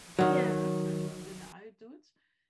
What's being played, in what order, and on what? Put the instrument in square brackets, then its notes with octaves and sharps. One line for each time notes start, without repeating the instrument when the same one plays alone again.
[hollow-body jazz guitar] D#3 F#3